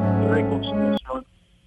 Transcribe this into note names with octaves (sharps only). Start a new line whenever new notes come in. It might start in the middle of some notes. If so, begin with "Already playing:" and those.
Already playing: G#2 F#3 A3 C#4
G#3 C#4